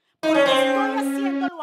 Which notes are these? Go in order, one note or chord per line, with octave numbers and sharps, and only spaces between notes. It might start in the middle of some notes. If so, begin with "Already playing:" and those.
D#4
C#4
C4 C#4